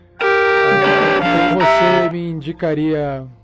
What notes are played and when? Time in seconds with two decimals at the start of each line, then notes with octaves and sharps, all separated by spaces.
0.22 G4 A#4
0.82 D4 B4 C#5
1.22 F3 D4 F5
1.61 G4 E5 A#5